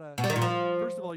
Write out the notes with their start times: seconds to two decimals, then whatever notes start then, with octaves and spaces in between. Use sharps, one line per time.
0.18 B2
0.24 G3
0.30 D#3
0.36 A#2
0.42 F3